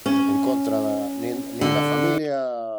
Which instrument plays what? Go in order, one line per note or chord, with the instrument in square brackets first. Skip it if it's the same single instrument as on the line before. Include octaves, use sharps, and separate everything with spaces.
[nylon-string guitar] C#4
D3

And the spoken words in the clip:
en contra da, nin, nin da familia